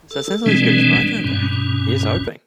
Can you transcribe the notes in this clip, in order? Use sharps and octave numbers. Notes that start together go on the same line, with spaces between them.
A4
B2 E3 G3 G#3 C4 D4
G2 B2 C#4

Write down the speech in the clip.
So it sounds like he's got his mojo back. Here's hoping.